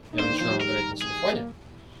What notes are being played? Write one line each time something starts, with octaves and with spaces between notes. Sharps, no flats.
D#4
A#3 D4 C5
D#3
F3 C5
D#3 G3
A#4
G#4
A#3